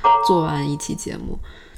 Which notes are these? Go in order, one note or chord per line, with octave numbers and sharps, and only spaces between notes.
A4 C#5 F#5 A#5 D6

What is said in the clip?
做完一期节目。